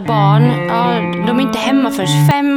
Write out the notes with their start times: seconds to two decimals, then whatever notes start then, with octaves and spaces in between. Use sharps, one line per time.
0.06 D3
0.45 F3
0.85 F3
1.24 A3
1.63 C#4
2.02 D3